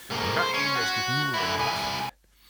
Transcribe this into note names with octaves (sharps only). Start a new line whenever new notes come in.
G#2 A#3
C5
C#4
F#4
D3 E4
C2 G#5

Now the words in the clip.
Und nein, es geht nur um Rache